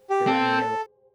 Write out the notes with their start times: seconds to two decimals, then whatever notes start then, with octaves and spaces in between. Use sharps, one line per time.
0.10 G4
0.27 C4 A4